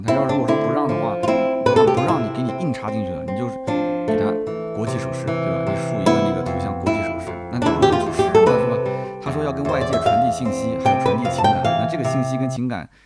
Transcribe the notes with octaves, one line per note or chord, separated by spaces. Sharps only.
C4 E4
D4
D3 E4
F3
F4
C4 E4
C3 B4
A4
G4
F4
C3 E4
C4
C4
C4
F3 D4
A3
E3
C3
E3
C3
B3 E4
F2
F2 E4
F2
D4
E2 E4
G4
F4
E2
G4
A4
C3 B4
G3
E2
E2 C5
D5
E5
E2 F5
C4
C3 G5
B4
F2 F5
A5
G5
E3 F5
C3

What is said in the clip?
他要如果说不让的话，那不让你给你硬插进去了，你就是给他。国际手势，对吧？你竖一个那个图像，国际手势，那这不容易出师吗？是吧？他说要跟外界传递信息，还有传递情感，那这个信息跟情感